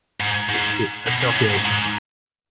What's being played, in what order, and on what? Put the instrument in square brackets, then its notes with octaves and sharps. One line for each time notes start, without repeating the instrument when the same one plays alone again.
[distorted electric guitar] G#2
G#2
B2
C#3
A2
G#2
G#2